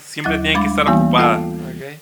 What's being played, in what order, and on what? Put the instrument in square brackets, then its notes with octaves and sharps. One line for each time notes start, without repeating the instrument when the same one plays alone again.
[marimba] D#2 F#3 E4 F#5 D6 A6
G3 G#3 D4 B5 D6 A6
E3 G3 A#3 B3 D#4 F#4
F4 A4 D#5 F5 G5 A5